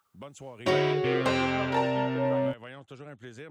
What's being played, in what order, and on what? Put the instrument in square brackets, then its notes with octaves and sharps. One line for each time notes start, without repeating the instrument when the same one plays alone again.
[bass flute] D3 [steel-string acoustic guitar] C#4 F#4 G#4 [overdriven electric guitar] D#4 E4 [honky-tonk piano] C#5
[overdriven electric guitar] C3 [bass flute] A#4
[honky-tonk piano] F2 C5 [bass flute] G4 [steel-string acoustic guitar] G5
[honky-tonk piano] A#4 A5 A#5 [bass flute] D5
[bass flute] C#5